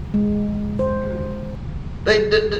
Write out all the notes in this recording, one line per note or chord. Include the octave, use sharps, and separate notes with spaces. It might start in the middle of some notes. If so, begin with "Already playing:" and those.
G#3
C5